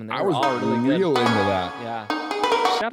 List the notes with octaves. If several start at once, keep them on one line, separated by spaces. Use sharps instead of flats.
D#4
B3
C#4
D#4
G#4
B4
A#4
F#4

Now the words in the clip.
and they I were was all really good. real into that. Yeah. Shout